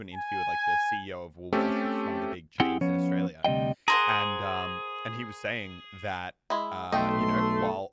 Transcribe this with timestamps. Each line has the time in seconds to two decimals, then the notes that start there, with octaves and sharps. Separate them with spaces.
0.15 G#5
1.53 A3 C4 C#4 G4 A4
2.60 C4 E4 G4 G#4 F#5 G5
2.81 F3 B3 C#4 C#5
3.44 D2 C3 G3 D#5 G5
3.88 G#4 A#4 C5 F#5
6.50 G#3 E4
6.92 B1 A3 D#5 G5 C6